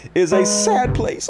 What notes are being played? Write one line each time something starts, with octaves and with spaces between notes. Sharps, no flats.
G#3 B4
G1 G2 C3